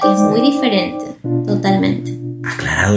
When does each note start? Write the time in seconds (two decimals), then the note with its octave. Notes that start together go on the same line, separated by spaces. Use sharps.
0.01 D#4 C5 D5 G5 D6
1.24 B2 D4 F4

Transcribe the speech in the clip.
que es Sí. muy diferente, totalmente. aclarado